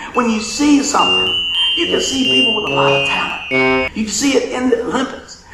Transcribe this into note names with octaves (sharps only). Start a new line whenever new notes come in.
E7
F#2 F7
F#7
G7
F#2 F#7
C3 F7
C#3 E7
D#7
E7
C3 C#7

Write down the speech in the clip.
When you see something, you can see people with a lot of talent. You can see it in the Olympics.